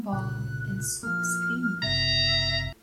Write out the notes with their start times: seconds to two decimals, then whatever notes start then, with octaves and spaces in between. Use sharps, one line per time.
0.13 C2 A#2 C#3 F#6
1.03 F3 A#3 F6
1.83 F#1 C3 E5 A#5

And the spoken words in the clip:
var en skogskvinna.